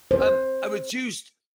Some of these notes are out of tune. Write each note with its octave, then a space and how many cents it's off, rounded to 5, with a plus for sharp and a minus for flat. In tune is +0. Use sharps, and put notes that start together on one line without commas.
C5 +15